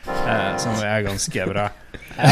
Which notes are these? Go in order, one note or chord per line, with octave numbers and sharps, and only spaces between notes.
D3 D#3 F3 G3 C4 F4